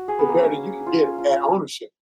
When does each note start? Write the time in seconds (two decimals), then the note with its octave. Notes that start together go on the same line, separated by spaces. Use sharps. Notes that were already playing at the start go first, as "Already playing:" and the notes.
Already playing: F#4
0.08 G#4
0.19 B3
0.29 A#3
0.40 C#4
0.87 F4
1.03 C#4
1.18 F4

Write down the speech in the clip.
the better you can get at ownership.